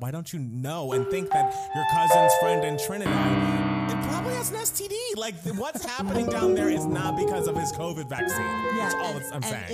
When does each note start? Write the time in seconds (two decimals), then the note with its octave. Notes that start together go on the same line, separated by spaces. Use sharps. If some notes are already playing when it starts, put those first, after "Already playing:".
0.92 G4
1.31 G5
1.74 A5
2.10 C5 D#5 F5
2.43 A4
3.05 C2 G2 D#4
5.99 G3
6.14 A#3
6.28 D5
6.42 F#4
6.58 D#4
6.76 D#3
6.92 C#3
7.05 G#5
7.21 G#4
7.40 A#4
7.56 G#5
8.18 F4 F#4 D#5 G#5
8.30 G#3 A3 A#4 C5
8.64 B4
8.79 C#4 A4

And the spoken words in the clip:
Why don't you know and think that your cousin's friend in Trinidad it probably has an STD. Like what's happening down there is not because of his COVID vaccine. Yeah, that's all and, I'm and saying.